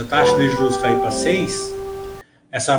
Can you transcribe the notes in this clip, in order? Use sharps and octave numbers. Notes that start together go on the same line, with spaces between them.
G2 F#3 A3 B4
G4
A2 G3 C4 E4 G4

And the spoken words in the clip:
a taxa de juros cair para 6, essa